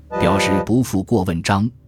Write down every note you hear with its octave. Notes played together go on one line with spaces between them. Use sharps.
F3 G3 B4 D#5 A5